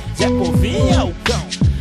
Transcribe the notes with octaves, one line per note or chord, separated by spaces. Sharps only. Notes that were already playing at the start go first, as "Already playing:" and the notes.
B3 B4
D5
C4 C5